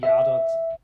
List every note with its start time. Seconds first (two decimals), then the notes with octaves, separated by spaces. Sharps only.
0.03 E5